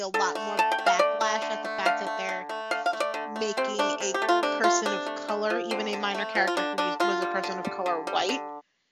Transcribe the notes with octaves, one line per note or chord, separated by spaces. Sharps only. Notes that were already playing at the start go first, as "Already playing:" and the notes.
D3 A4
A3
D3 A5
G5
A3
F5
D3 D5
A3
D3
A3
D3 F5
A3
D3
A3
D3 F5
F5
A3
D5
D3
A3
C3 C4
A3 D4
C3
G4
A3
F4
C3 D4
A3 F4
C3 D4
A3
A3
F3
D3 C4
D3
A3
F3
F4
D3 D4
D3 D4
D3 F4
G3
D3
G3
D3
G3
D3